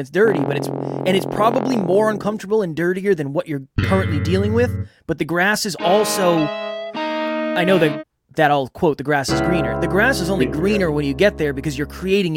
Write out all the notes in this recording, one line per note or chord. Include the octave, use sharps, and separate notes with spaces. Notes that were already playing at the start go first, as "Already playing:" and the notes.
F1 C#3
F#2 A2
G#3 D#4 A#4 C#5
E5
A#3 D#4 A#5
D3 A3
C#2 C4 C#4 E4 B4 F6